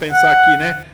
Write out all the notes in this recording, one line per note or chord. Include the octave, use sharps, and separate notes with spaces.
F#5